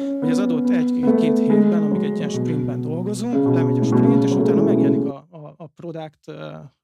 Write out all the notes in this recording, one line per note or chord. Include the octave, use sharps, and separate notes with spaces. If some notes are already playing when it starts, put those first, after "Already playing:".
Already playing: C#4
B3
B3
B3
A3
G#3
F#3
F#3
B2
C#3
B2
A2
B2
C#3
F#3
A3
G#3
E3
B2
C#3